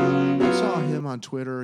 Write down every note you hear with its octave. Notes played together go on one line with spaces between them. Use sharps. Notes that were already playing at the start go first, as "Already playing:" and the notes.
Already playing: C#3 F#3 B3 F4
F#3 B3 F4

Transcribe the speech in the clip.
I saw him on Twitter.